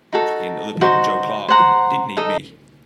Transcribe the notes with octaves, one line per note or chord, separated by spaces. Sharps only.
D#4 F#4 A4
D#4 F#4 C5
C5 F#5 A#5
D#4 A4 D#5